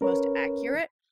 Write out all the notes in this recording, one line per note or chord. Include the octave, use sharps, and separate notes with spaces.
C#4 A#4 B4 C#5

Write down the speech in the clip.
most accurate